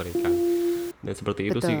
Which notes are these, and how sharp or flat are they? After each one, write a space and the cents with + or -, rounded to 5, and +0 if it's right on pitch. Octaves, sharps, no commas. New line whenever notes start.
F4 -20